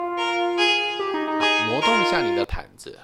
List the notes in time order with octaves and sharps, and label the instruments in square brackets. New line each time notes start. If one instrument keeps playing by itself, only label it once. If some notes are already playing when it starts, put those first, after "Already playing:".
Already playing: [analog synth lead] F4
[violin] A#4
G#4
[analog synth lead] G4
D#4
D#4
[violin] G#4
[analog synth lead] F4 [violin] A#4